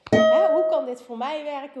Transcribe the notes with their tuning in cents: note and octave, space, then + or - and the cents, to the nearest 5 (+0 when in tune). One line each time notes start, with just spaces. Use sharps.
D#5 +30